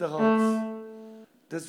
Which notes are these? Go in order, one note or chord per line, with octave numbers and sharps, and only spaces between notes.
A3